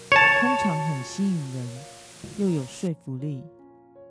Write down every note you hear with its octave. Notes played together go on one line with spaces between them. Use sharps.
C#5 A5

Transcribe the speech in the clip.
通常很吸引人，又有说服力。